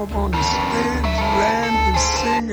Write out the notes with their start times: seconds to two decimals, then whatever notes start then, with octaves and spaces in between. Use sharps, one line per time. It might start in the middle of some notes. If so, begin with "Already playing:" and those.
0.33 F2 D#3
1.04 F#3 E5
1.18 C#3 A4
1.63 A4
1.94 G#4 C5
2.17 F3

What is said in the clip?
up on the stage, ran to sing